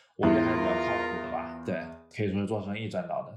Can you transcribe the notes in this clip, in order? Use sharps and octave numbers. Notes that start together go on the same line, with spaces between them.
E2 E4 F4 A#4